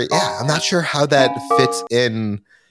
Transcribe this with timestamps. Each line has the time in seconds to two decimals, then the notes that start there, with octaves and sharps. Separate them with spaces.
0.11 G4 D#5 F#5 G#5 A#5 B5
1.17 C#4 D4 F5 G#5 A5 B5
1.50 A#4 F5 G#5 D6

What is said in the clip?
Yeah, I'm not sure how that fits in